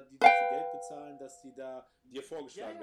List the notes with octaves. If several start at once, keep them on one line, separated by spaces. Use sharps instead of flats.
B4 F5 G5